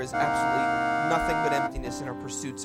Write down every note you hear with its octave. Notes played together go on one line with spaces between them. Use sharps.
A#3 D#4 F5 F#5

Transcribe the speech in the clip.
is absolutely nothing but emptiness in our pursuits